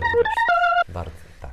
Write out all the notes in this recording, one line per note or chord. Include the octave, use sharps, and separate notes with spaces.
A#5
A#4
A5
A#5
F5